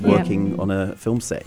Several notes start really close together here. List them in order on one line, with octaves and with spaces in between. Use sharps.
A#3 B3 F3 E3